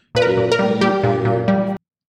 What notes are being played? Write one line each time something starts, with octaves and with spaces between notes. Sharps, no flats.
A#2 B4
A#4
A#2
A#4
G3
G3 G4
A#2
A#2
G3